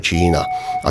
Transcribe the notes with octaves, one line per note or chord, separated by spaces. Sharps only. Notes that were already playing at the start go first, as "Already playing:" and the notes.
F#5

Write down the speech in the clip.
Čína a